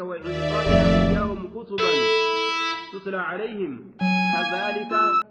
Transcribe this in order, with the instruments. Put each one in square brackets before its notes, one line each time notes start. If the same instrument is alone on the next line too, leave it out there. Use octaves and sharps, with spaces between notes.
[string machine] D#2 D5 E5
[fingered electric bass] D1 F2 [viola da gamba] A3
[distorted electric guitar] E4 [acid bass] A4
[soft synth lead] F#3 [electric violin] G#5
[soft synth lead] A#3
[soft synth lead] F4 [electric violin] E6